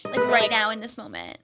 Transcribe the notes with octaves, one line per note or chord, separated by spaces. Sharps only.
D#5
B4
D#5
D#5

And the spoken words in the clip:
Like right now in this moment.